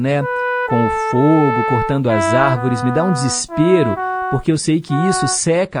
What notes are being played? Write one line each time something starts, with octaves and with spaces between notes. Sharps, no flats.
B4
A4
A4
E4
B3
E4
F#4
F#4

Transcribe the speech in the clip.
né? Com o fogo, cortando as árvores, me dá um desespero, porque eu sei que isso seca